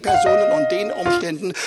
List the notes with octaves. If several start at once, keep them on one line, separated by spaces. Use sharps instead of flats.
F#5
F5
D#5
F4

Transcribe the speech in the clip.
Personen und den Umständen,